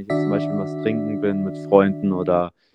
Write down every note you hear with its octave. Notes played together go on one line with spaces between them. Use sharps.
D#3 D4 F#4 D5 E5 B6